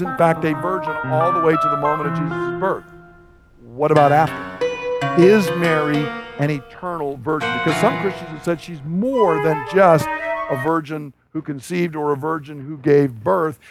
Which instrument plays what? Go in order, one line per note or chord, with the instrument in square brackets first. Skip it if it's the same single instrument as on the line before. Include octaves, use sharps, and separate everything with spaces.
[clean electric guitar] C4
E3
D#3
D#4
A#4
C3
D5
E5
C5
E3
F4
[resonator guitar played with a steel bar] C3
F#2
B4
C#3
B4
F3
B3
A#3
[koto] F3 A#3 C5 F#5
A#2 E3 F#3 F4 B4 F5
[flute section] B5
G#4
A4
D5
D5
D#4
E5
C#6
D#5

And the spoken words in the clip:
in fact, a virgin all the way to the moment of Jesus' birth. What about after? Is Mary an eternal virgin? Because some Christians have said she's more than just a virgin who conceived or a virgin who gave birth.